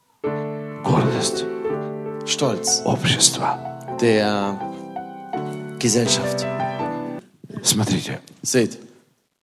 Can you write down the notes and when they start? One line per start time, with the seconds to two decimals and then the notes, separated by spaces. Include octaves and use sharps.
0.24 D3 A3 D4 A4
0.86 G4
0.97 E3 A3 C4 F#4
1.07 A4
1.16 G4
1.33 F#4
1.64 A4
1.69 D3 A3 D4 G4
2.06 A4
2.42 B2 A3 C4 A4
2.67 F#5
2.79 E5
3.15 C3 E3 A3
3.51 F#5
3.58 E5
3.65 F#5
3.88 B2 F#3 A3 C4 G5
3.98 A5
4.09 G5
4.24 F#5
4.42 A5
4.61 E3 G3 C4 G5
4.96 F#5
5.33 D3 F#3 A3 F#5
6.06 C3 G3 B3 E5
6.24 D5
6.42 E5
6.60 G5
6.79 E3 B3 D4 A5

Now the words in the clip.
Гордость, Stolz общество. der Gesellschaft. Смотрите, Seht,